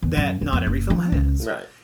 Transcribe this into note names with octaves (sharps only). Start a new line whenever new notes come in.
E2
F#2
F2
F2
F#1
F3
C#2